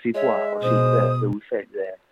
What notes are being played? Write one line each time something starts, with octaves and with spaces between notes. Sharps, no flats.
G#3 C#5 E5
B2 C5 D#6